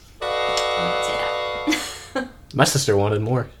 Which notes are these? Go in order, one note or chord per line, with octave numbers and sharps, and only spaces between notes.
F#4 A4 B4 D5 D#5 F5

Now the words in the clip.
Let me not say that. My sister wanted more.